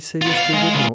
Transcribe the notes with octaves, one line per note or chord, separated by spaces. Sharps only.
B3 F4
F5
G#3
C#2 F4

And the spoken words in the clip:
se ještě jednou